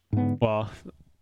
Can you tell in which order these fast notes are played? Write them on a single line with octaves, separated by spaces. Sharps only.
G#2 B3 D3